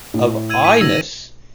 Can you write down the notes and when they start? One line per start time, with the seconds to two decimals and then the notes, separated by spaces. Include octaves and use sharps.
0.14 A2
0.50 E6 G#6 D#7
0.64 B6 D#7
0.81 D#3 E6 G#6 A#6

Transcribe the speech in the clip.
of I-ness